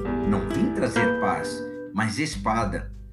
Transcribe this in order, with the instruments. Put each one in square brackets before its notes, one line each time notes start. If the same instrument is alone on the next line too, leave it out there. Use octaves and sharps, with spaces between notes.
[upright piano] E2 G3
[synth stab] A#3 [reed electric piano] B4 G6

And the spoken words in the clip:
Não vim trazer paz, mas espada,